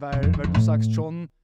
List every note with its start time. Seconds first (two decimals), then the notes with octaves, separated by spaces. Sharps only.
0.12 C3
0.23 F2
0.33 D#3
0.44 F2
0.54 A2